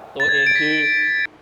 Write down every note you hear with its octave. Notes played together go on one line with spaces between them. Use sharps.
A6
G#6
A6
D7
B6